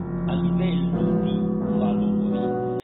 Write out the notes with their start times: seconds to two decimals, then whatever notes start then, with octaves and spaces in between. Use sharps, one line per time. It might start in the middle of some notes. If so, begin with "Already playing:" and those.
Already playing: F#1 F2 F3
0.26 F#1 F2 F3
0.93 A1 G#2 F3 B3
1.60 A1 G#2 F3 B3
2.28 B2 F#3 B3 D4 F#4